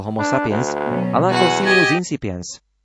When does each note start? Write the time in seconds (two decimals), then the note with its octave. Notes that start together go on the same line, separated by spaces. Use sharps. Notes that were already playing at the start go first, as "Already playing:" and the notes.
0.19 D4
0.49 D2
0.88 B2 F#3 C#4
1.30 E2 F#4 F#5 G#5
1.66 G4 D#5 G#5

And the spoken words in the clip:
homo sapiens, ale ako simius incipiens,